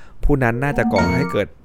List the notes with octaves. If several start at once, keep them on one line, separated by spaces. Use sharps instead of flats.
A#4
A3 A#3 F#5
F2 A#4 E5 C#7
D6